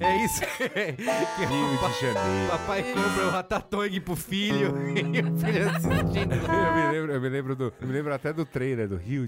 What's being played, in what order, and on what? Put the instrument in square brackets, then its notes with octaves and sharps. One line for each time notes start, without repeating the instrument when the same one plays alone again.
[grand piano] A5
[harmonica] E3 A#3 [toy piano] A4 E5 G5 [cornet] A5
[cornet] C#4 [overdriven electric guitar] B4 [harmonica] A#5 B5
[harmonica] A3 A4 [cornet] G4 [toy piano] D5 A#5 E6
[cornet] G4
[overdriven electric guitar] F#2 [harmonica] B4 D#5 F6
[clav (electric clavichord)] C#3 [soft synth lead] E3
[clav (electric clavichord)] G#1 F2
[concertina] E4